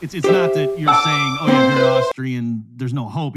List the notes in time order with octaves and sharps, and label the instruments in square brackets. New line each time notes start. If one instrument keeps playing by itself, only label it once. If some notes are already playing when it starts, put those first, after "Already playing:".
[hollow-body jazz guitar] G4 C5 E5
[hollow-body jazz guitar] F#5 A5 [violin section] D6 [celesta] E6
[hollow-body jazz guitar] A#3 C4 [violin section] C5
[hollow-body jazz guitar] B4 E5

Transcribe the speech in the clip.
it's it's not that you're saying, oh yeah, if you're an Austrian, there's no hope.